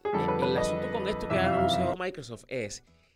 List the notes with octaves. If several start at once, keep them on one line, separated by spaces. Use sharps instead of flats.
G#4
F2 D3 G3 A4
B4
B4
D#5
F#1 F2 C3 E3 E5
F5
E5
F5
E5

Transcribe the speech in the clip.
eh, el asunto con esto que ha anunciado Microsoft es,